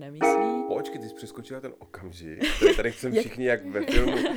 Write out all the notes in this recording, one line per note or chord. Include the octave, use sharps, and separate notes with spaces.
C#4 E4 G#4 A#4 F5 G5